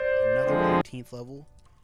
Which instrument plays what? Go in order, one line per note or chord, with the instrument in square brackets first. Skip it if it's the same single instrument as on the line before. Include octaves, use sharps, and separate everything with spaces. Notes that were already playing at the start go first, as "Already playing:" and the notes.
Already playing: [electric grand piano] C5 D5
[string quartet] F2 D3 F3 G#3 C4